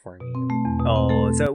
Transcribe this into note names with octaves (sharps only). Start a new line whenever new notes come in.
B2
C4
A3
E2
B2
C4
A3 A4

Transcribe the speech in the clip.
for me, and Oh, so it